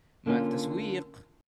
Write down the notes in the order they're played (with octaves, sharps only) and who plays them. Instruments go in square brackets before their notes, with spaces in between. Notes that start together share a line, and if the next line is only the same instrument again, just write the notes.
[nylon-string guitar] D3 A#3 C#4 F4